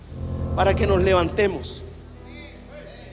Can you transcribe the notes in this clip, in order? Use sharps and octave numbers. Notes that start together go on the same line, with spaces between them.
F1 D#2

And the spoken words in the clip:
Para que nos levantemos.